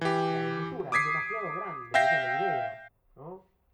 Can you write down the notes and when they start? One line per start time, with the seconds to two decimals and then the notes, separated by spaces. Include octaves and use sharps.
0.01 E3 G4
0.92 D6 D#6 G#6 B6 C7
1.94 E5 F5 G5 G6 A#6 C7